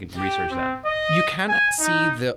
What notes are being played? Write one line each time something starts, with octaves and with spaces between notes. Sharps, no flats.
G4
C4
D#5
G#5
D#4